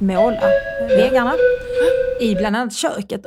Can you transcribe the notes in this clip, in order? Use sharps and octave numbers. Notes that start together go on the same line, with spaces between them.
E5
C#5
C5
C5
B4
B4
C5
C#5